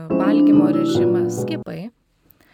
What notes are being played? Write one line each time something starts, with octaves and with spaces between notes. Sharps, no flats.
F3 G#3 C4 C#4 E4
D4
D4
C3 E3 A3 D4 D#4
E4
F#4
A#2 F#3 B3 D4 F4
B2 G#3 B3